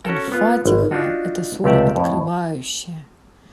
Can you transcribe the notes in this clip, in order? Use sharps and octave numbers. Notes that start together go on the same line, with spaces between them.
C#4 F#4 A4 A#4
B3 F4
G#1
D4 D#4 F4 F#4
C#2 C3 A3 G4 D5 E5
F2 A2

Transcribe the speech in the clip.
Аль-Фатиха– это сура открывающая,